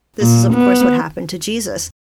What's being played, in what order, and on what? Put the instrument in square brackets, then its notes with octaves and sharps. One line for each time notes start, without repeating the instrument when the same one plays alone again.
[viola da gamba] A#2
B3